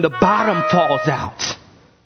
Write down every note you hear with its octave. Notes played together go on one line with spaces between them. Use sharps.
F#4
D#5
A#4
E4
D#5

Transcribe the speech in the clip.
the bottom falls out.